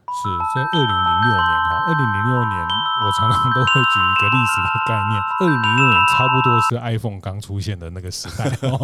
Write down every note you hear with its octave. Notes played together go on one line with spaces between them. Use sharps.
B5
E6
A5
G6
A5 G7
E6
A5
G6
C6
C6
G6
G6
C6
E6
B5
G6
B5 G7
E6
B5
E6
C6
G6
C6 F7
E6
C6
C6 E7
A5
F6
A5
C6
A5
E6
B5
G6
B5 F7
E6 E7
B5 F7
C6
A5
E6